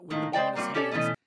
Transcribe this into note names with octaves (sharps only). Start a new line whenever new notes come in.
A2 D#3 A#3
G#3 C5 D5 G5
F#3 G3 A#3 C4
C#4 G4 A4 C#5 D5
B2 E3 A3 B3 C#4